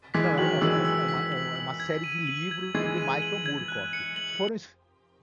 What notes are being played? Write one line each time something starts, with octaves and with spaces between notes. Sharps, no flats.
E3 G#3 B6
D#3 F#3 F#7
E3 G#3 E6
E6
B6
F#7
E6
G#6
D#7
F#7
G#6
E3 G#3 G#6
D#7
F#7
G#6
F#6
C#7
F#7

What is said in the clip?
Não, é, um, é, um, é, uma, é, é uma série de livros do Michael Moorcock. Foram